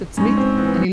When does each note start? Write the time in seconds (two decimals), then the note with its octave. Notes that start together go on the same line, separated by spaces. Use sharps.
0.17 G#2 C#4
0.37 C4
0.57 E3 B3